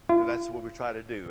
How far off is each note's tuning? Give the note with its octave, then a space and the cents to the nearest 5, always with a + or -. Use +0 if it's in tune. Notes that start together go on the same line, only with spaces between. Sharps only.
F4 -45